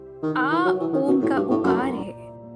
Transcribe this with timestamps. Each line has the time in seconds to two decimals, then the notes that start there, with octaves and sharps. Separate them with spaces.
0.23 D#3
0.51 E3
0.65 F#3
0.80 E3
0.93 D#3
1.07 B2
1.22 A2
1.36 G2
1.50 A2
1.64 F#2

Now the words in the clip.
आ, ओम का उकार है